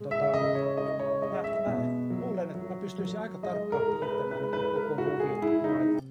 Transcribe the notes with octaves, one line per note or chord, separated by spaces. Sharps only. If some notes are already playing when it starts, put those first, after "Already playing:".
Already playing: G#3
E5
C#3 D#5
C#5
G#3 D#5
C#5
G#3 D#5
E5
B2
F#3
F#3
F#3
G#3 D#5
A#4
G#3
B4
G#3 B4
B4
G#3 A#4
F#4
G#3 G#4
E4
G#3 D#4